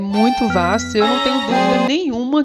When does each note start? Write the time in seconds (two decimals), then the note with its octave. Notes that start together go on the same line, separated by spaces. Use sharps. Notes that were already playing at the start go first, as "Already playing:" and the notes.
0.10 G5 A5
0.49 F2 B3 F6 B6
1.01 C#4 G#5 A#5 E6 A#6
1.49 F#3 C4 G#4 C5 D5 G5